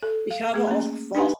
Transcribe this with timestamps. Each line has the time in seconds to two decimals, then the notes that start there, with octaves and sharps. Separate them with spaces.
0.03 A4
0.31 F5
0.54 A3 G#4
0.67 A#3 C#4
1.15 D4 D#4 G4 B4 G#5 C6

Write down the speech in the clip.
Ich habe auch, war auch